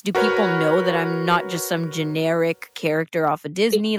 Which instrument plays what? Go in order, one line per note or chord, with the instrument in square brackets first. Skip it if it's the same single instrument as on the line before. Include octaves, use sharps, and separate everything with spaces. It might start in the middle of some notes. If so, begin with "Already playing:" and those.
[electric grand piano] F#4 A#4 B4 C#5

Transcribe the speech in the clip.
Do people know that I'm not just some generic character off of Disney?